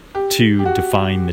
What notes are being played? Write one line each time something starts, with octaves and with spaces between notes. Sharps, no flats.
G4
G4
F#4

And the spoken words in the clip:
to define the